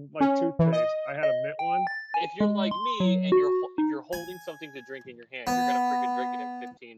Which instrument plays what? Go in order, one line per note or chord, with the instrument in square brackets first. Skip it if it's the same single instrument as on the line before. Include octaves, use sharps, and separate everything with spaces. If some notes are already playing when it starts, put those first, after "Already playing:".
[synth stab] C#4
E3
D#5
[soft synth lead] D#5
G5
A6
G#5
G#3
C6
F#3
F#4
D#4
[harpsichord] G#5
B3